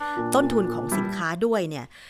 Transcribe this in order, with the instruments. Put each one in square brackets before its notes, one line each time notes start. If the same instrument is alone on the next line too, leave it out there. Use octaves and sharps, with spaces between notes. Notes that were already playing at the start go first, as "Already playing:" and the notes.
Already playing: [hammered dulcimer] D4
[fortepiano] A#2
A#2
A#2
[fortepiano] G3 [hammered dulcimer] E4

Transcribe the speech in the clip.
ต้นทุนของสินค้าด้วยเนี่ย